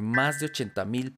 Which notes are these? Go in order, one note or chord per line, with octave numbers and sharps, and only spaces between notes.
G6 A6 B6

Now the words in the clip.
más de 80 mil